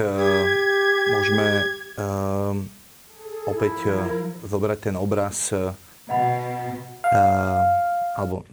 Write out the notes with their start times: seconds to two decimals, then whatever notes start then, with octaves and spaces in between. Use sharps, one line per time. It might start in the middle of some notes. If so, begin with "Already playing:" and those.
0.16 G4 G#6
3.05 G#4 A4
3.55 F3 E4 A#4
6.09 B2 D#5 F#5 B5
7.04 F5